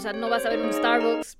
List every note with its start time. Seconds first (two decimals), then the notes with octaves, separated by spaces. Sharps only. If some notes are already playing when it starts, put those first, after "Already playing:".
Already playing: C4 G4
0.14 C#5
0.27 C5
0.38 C#5
0.51 D#4 D#5
0.63 A#3 D#4 G#4 C#5
0.75 D#4 D#5
0.88 D#4 D#5
1.00 A#4 A#5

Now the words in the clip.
sea, no vas a ver un Starbucks,